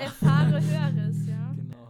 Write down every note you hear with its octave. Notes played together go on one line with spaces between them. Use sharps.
A#2 D3 D#3 G3